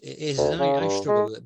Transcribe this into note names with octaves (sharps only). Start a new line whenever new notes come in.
D2
C#3
G2
G#3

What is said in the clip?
It is. And I, I struggle with it.